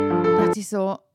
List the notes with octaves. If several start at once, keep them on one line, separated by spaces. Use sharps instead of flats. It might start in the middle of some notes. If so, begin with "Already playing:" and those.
Already playing: G2 A4
F3
A4
F3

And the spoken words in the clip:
dachte ich so,